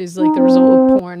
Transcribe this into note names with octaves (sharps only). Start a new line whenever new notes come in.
D#4
C4